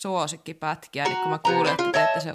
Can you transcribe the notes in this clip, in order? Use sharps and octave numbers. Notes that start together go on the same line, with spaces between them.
F#4 F#5 A#5
C3 B3 A#5
C4 B4 D5
F4
C#5 D#5 E5 A5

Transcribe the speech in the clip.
suosikkipätkiä, niin kun mä kuulin, että teette sen